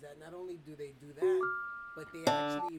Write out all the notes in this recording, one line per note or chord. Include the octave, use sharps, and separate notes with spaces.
F#4
D6 F6
D3